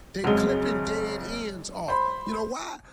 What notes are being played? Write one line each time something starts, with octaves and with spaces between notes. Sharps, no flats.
F#1 F2 F#3 G#3 G7
C5 B5 C6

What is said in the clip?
They clipping dead ends off. You know why?